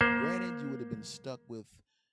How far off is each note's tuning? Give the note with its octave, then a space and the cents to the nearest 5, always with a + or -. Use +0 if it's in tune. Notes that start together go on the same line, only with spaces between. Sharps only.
A#3 +20 C5 +0